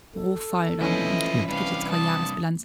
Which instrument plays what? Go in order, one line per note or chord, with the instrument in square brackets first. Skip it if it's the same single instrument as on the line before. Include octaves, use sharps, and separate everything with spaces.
[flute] A4
[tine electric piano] E3 C#4 [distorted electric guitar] F3 E4 [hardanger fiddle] D#5 E5
[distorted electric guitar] G2 C3 [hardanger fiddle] B4 F5
[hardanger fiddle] A5 [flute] D#6